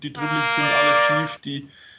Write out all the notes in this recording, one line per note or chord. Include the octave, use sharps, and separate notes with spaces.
A#3
D5